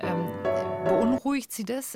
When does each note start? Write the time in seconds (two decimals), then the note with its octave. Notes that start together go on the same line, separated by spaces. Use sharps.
0.03 G2 B4 D5
0.45 F#3 C#5 E5
0.86 G2 C#5 E5